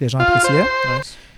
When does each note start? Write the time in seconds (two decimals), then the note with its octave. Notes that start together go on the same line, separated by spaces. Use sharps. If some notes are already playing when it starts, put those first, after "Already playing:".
0.20 F4
0.44 C5